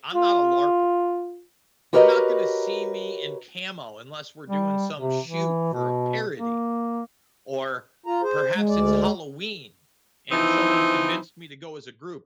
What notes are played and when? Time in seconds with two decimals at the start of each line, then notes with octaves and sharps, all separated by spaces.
0.14 F4
1.93 F#4 G4 A#4 B4 C#5 D#5
4.50 G3
4.99 C3
5.25 E3
5.73 B2
6.36 A#3
8.06 F4 A#5
8.22 G#4 C5
8.54 G#3
8.69 D2 D5
10.31 E3 F3 C4 D#4 E4 C5